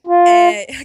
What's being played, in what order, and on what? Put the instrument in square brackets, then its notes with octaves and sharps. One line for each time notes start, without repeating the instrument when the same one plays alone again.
[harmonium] F4